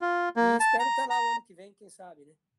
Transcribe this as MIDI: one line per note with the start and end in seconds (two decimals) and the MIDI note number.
0.01 0.29 65
0.36 0.56 58
0.60 0.76 81
0.79 1.05 82
1.10 1.36 82